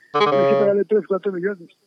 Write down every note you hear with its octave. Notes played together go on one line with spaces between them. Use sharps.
D3
G#3
D3
C#3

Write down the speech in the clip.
Tiene que pagarle 3, 4 millones.